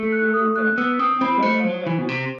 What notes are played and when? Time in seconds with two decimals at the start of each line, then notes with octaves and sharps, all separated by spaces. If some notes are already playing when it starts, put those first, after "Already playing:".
Already playing: A3
0.12 F#6
0.34 D#6
0.56 F#6
0.77 B3 E6
0.99 C4 D#6
1.21 C4 B5
1.38 G3 D#5
1.42 A3 C5
1.64 F#3
1.87 E3
1.98 B2
2.09 C3